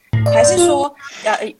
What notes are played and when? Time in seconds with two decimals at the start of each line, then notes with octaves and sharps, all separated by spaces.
0.13 A2
0.26 D5
0.40 F#2
0.57 F4